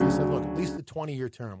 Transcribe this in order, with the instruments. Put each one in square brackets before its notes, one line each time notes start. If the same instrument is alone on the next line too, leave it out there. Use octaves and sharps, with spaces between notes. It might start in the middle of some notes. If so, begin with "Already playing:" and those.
Already playing: [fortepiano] D2 C#3 F#3